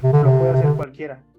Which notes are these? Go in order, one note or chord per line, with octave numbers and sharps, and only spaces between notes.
C3
D3
C3
C3
D3